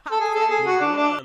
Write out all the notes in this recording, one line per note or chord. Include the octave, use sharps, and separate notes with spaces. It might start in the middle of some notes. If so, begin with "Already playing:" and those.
A4
G#4
A4
G#4
F#4
D4
D4